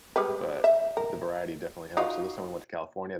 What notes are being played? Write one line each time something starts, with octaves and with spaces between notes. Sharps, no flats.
G3 G#3 B4
E5
A#4
D#4 F4 F#4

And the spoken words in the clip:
but the variety definitely helps. So this time we went to California.